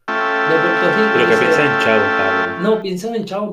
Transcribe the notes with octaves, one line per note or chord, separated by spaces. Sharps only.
A3 C#4 F4 A4 E5 G5